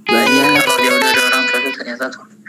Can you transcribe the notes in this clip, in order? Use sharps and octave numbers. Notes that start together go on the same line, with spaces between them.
G#4
B4
B4
C#5
B4
B4
C#5
A4
B4